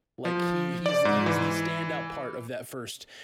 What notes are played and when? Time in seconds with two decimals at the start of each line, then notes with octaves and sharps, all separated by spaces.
0.25 F3
0.86 D5
1.05 G#2
1.26 E3